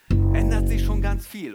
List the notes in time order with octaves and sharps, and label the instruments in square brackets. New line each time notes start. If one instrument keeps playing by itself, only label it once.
[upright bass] F#1